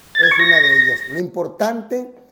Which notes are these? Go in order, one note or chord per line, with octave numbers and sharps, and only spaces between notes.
A6
G#6
C#6
A#6